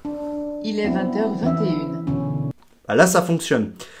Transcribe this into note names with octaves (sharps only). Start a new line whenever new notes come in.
D4
B3 C4 E4
E3 C#4 E4 E5
B2 D3 C#4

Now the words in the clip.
Il est 20h21. Ah, là, ça fonctionne.